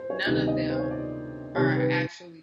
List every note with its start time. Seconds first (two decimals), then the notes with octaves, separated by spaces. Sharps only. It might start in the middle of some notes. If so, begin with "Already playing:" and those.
Already playing: C5
0.10 C#5
0.26 D2 C3 D#3 G3 B3 D5
0.47 D#5
0.70 C5
0.79 C#5
0.91 D5
1.54 C3 D#3 G3 C#5
1.76 B4